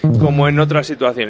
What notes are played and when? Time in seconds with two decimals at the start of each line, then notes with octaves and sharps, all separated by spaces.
0.04 D#3
0.09 A#2
0.15 G#2
0.21 D#3
0.27 D3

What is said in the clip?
como en otras situaciones.